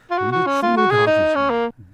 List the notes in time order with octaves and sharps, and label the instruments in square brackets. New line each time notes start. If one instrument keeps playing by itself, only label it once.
[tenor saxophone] F4
F#4
F#4
C#4
F4
F#4
G#4
D#4
C#4
A#3